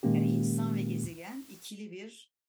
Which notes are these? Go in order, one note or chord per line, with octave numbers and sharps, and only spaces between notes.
A#2 D#3 G#3 A#3 C#4 G4